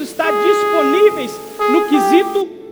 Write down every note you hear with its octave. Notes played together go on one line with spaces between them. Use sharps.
G#4
G#4
G4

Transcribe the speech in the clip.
estar disponíveis no quesito